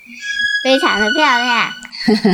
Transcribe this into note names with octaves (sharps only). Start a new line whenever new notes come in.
G#6
F#6